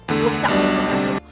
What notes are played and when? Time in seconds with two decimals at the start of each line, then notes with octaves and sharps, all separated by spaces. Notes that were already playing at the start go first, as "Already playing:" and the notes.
0.08 E2 D3 A3
0.48 B1 B2 G3 D4
0.88 D2 C3 G3 D4